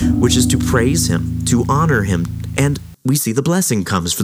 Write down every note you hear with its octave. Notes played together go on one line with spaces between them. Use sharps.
A1 E2 B3 D4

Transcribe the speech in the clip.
which is to praise Him, to honor Him, and we see the blessing comes for